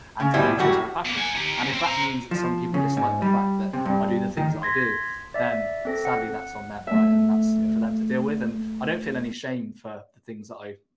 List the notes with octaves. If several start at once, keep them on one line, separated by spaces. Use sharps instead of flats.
C#3
G#2 B2 G3 E4
F#2 A2 G3 F#4
B2 A#3
F#5 G#5
D#4 G4
A#3 C#4
C4
C5 A#5
F3
C#3
G#2
G3
C3
G2
D#3
C6 G#6 A#6 B6
D5 E5
C4 A4 A#6
F#5
A3 E5